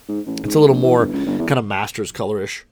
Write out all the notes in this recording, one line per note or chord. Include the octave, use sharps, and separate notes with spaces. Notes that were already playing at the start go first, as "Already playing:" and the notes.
G#2
A1
G#2
A#1
E3
G1
C#2
G1
E2